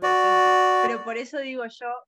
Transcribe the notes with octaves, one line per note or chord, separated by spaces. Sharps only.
F#4 D5